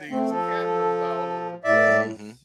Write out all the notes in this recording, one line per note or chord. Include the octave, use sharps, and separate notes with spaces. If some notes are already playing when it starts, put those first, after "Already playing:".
A3 C4
F3 A4
A2 D5 E5